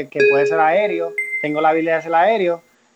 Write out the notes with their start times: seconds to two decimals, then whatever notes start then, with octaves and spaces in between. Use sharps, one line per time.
0.20 G#4
1.18 C7